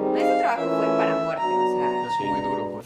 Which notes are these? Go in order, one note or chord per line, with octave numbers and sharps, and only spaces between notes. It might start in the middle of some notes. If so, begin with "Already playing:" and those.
Already playing: D#3 G3 C4 D#4 G#4
F5
E3 A3 C#4 F4 A#4 E5
F#3 B3 D4 F#4 A#5
A#5
B2 G#3 B3 D4